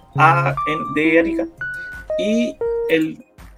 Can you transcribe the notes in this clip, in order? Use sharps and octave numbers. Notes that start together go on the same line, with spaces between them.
C#3
D6
E4
F#6
D#5
A#4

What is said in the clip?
a- en- de Arica. Y el,